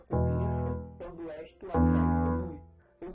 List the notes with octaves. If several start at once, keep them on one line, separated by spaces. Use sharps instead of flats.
E1 E2 B2
E2 D3 B3